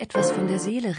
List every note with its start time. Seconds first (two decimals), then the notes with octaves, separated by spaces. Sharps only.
0.15 D#3 F#3 A3 D4 F4 C5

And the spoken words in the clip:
etwas von der Seele